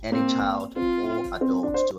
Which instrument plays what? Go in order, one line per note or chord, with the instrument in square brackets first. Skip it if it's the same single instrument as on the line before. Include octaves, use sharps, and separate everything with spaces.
[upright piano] A#3 [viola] C4
[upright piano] C4 [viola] F4
[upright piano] C4
D4
C5